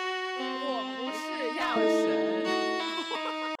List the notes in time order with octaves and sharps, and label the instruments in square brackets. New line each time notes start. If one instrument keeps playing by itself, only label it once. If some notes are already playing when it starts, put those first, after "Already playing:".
Already playing: [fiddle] F#4
C4
D#4
[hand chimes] A3 E4 A4 D#5
[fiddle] F#4
E4
D#4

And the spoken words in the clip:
我不是药神。